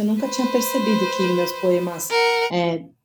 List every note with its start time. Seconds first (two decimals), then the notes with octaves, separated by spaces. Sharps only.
0.22 B4 C5
2.11 A#4 F#5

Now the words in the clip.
Eu nunca tinha percebido que meus poemas é,